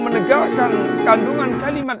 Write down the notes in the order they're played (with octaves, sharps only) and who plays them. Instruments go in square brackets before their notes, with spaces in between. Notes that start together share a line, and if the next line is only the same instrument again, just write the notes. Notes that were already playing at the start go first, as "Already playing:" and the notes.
Already playing: [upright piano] D4 G#4
F3 F#4
A#3 G4
G#4
C3 A4
G#4
G4
D4 F#4
F#4
F3
G#4
A#3 G4
C3
D2